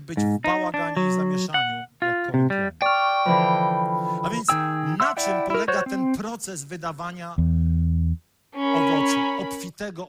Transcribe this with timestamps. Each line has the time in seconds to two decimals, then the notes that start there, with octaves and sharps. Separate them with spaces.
0.17 G#2
0.44 D#4
0.74 D4
0.97 F#3
1.54 F#5
2.02 F4
2.34 C3
2.50 G3
2.82 D5 G5 C#6 F6
3.26 D3 E3 F3 B5
4.49 D#3 G#4 G5 E6
5.00 E5 F#5 C6 E6
5.17 E4 D5 E5 F#5 G5
5.50 E4 A#4
5.68 F#4 C5 C#5 C#6
5.86 C4
7.38 E2
8.58 C#4 A#4 C#5 B5